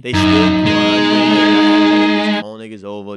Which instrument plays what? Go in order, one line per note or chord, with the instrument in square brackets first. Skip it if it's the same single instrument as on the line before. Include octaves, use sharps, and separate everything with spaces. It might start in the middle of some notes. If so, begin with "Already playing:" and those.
[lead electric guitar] F#2 [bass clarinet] D#4
[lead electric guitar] G#3